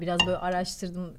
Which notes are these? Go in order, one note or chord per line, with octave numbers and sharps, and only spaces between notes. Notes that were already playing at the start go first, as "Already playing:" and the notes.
A#5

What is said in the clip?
biraz böyle araştırdım